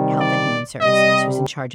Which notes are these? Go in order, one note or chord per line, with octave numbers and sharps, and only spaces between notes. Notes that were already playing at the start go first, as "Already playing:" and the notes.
Already playing: C3 D#3 G3
D5
C3 G3 D#5